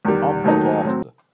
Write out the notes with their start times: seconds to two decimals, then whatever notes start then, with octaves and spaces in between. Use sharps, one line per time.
0.05 E2 D#3 G3
0.44 D#2 D#3 F#3 A3 D#4
0.84 A2 F#3 C4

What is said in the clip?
Amma tuhaftı.